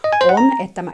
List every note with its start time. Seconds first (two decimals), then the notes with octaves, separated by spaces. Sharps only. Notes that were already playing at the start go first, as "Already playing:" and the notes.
0.04 D#5
0.13 G#5
0.21 C5
0.29 F#5
0.37 A#5